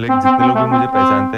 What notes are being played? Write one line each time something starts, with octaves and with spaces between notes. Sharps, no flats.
C4
C4
C4
A3
C4
C4